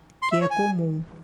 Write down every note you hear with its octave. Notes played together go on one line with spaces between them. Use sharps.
C6
E5
C#5
G#5